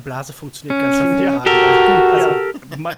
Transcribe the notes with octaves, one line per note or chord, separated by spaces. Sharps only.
C#4
F#4 G4 A4 A#4